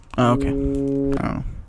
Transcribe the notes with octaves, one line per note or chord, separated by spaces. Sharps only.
C#3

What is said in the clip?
oh okay I don't know.